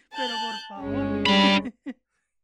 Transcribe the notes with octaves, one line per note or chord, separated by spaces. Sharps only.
A5 F#6 G6
G1 G#3 C#4
G3 D4 B5